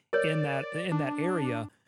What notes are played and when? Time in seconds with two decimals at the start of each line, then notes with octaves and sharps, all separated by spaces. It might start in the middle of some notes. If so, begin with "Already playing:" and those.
0.13 A#4 C#5 D5
0.92 D4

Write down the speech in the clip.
in that in that area.